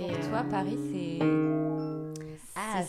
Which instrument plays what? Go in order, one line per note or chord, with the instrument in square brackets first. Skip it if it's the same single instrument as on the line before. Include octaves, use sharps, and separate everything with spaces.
[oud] C#3 D4
[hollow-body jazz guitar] D#3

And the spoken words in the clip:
Pour toi, Paris, c'est ah, c'est